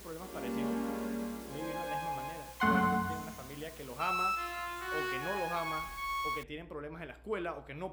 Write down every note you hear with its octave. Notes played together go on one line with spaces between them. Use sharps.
G3 G#3 A#3 C#4 D4 F4
D4 C5 G#5
F#2 A3 F#5 C6
E6
F4
F#4
G#5
C#6
C#6